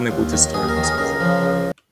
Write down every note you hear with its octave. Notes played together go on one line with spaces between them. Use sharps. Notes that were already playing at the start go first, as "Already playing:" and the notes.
Already playing: F4
D#2
D#3
D#2 G#4
A#4
D#3
G#4
C#2 A#4
C#3 F3
C#2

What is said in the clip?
eine gute Story, muss man sagen.